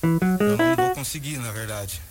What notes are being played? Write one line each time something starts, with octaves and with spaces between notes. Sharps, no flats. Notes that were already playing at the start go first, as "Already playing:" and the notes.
E3
F#3
G#3
E4
F#4